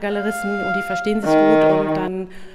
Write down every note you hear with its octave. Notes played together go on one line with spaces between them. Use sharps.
F5
D#3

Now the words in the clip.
Galeristen und die verstehen sich gut und dann